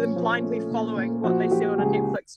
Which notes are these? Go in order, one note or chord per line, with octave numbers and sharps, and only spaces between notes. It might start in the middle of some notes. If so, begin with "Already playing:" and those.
Already playing: A#2 F3 C#4
F3
A3
A#2
A#2
F3 F#4
F3 G4
C#2 G#4